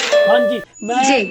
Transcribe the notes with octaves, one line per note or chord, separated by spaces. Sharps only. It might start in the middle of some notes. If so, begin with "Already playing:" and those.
D5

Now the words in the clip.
ਹਾਂਜੀ ਮੈਂ